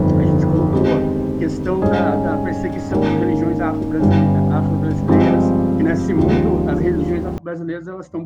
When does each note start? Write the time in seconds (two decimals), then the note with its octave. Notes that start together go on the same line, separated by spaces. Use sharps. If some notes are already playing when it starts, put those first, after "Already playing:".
Already playing: G1 F2 D#3 G3
0.73 D#3 G#3 C4 G4
1.82 G#2 G3 C#4 G#4 D#5
2.91 G#2 D#3 A#3 C#4
3.99 G1 G2 G3 C#4
5.08 G2 F3 G#3 C4 G4
6.17 D#2 C#3 F3 G#3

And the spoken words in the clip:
A gente colocou questão da, da perseguição às religiões afro-brasileiras, que nesse mundo as religiões afro-brasileiras elas estão